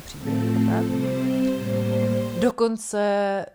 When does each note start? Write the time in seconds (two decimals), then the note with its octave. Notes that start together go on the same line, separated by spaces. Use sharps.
0.18 A2 F3 A3 C4 A4
0.87 C3 G3 C4 C5
1.56 A2 G3 A#3